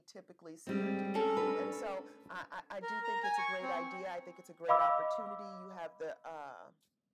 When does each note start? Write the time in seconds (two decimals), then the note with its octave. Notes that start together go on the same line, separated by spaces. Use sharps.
0.67 G3 G#3 C4
1.14 C#4 A4 A#4
1.37 D4 B4
2.82 A#4
3.04 A#5
3.24 G#5
3.38 C#6
3.63 C4
4.68 D#5 F5 B5 D6 E6